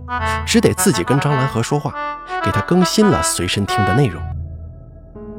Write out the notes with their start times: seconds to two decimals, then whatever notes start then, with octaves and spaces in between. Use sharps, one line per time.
0.09 B3
0.20 A3
0.78 F#3
0.93 A3
1.07 B3
1.17 F#3
1.27 A3
1.94 D4
2.30 F#4
2.41 E4
2.52 D4
2.81 E4
3.01 B3
3.11 E4
3.69 F#4